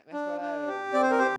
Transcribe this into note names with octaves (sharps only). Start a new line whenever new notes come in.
D4
D4
G4
C4 D5
C5
A#4
G4 C5